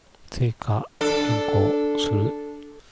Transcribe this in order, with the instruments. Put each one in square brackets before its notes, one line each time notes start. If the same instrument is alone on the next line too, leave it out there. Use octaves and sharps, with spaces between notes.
[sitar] D4 A4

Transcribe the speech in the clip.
追加、変更する